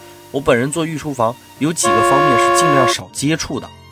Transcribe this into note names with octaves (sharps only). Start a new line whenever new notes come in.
F4 C#5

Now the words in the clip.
我本人做御书房，有几个方面是尽量少接触的。